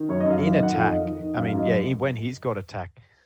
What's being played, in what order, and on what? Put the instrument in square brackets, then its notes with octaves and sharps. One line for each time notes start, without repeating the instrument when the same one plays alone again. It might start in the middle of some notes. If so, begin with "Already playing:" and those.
Already playing: [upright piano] D#3
F#2 C#5
D#5
F#2 F5
D#3
D#3 D#5
F#5
F2 F5
F2 D#5
D#3
D#3
F#2 F5
F5
F#2
D#5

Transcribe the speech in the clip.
in attack. I mean, yeah, in, when he's got attack,